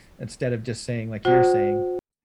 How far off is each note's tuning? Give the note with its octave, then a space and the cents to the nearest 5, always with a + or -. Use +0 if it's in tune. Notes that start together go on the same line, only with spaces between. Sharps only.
F#4 -45 C5 +0 F#5 +25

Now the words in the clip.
instead of just saying like you're saying